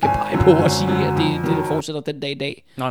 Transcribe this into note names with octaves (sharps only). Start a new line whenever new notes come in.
G#1 G#5
F#2 D3 F#3
G#1
F#2 D3 F#3
F2
D#3 F#3